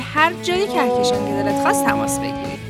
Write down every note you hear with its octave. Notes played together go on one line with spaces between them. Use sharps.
A3
B3
C#4